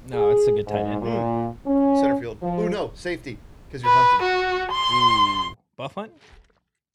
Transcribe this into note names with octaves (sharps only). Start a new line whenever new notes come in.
G#4
G#2
A#2
C#4
F3
B4
F#4
C6